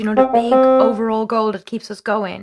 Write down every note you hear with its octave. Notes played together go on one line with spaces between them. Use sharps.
C4
A#3
C4